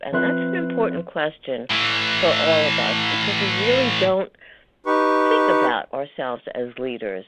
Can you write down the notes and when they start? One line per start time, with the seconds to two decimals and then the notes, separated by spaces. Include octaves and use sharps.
0.13 F3 C4 B4 E5 C6 F#6
1.70 A2 E3
4.86 D#4 G4 B4 C#6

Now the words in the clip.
And that's an important question for all of us because we really don't think about ourselves as leaders.